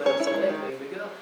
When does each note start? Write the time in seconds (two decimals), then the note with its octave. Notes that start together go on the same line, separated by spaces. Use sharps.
0.06 C#4 C#5
0.20 E4
0.27 C#5
0.34 G#3
0.49 D#3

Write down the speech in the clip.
Alors c'est vrai que Heidegger